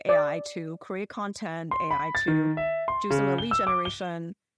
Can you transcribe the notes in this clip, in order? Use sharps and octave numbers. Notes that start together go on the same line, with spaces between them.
D5
C6
B5
A6
D#3
E5
C6
C#3
G7
E6
D6
G7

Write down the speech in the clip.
AI to create content, AI to do some of the lead generation